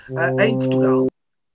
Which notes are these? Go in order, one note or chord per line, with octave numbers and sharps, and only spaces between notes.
C3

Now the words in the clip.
uh, em Portugal,